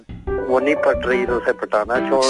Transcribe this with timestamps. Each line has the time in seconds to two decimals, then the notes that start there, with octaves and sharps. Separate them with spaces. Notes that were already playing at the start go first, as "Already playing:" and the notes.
0.09 C#4
0.27 C#4 G4
0.38 B4
0.49 C#5
0.60 D5
0.68 C#5
0.76 D5
0.94 B3
1.05 F#3
1.11 G3
1.27 F#3 B4
1.85 F#3
1.95 G3 E4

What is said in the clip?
वो नहीं पट रही तो उसे पटाना छोड़